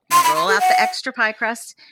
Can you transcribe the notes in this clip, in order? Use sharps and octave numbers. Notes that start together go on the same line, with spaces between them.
C6
B5
C6
A4
F#5